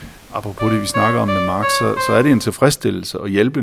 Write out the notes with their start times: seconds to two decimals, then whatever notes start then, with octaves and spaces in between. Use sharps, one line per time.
0.60 D5
0.94 C#5
1.28 D5
1.63 C#5
1.97 C5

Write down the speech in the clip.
apropos det, vi snakker om med Marx, så, så er det en tilfredsstillelse at hjælpe